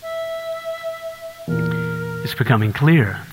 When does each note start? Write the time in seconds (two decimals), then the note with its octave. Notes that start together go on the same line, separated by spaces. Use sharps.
0.02 E5
1.48 E2 A#2 A#4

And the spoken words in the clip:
It's becoming clear.